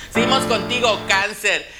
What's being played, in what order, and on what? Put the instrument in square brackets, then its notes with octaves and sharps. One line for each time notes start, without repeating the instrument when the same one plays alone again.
[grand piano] B1 A2 F3 A3 D4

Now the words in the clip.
Seguimos contigo, cáncer.